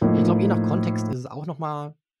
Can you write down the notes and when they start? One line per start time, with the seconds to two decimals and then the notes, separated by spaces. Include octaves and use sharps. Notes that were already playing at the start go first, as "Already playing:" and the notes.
0.01 A2 F3 A#3 D#4